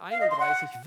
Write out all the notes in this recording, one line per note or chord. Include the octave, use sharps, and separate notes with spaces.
F5
D#5
C6
F#5